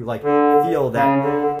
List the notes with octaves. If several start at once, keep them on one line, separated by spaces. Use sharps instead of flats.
D3
C#3
D3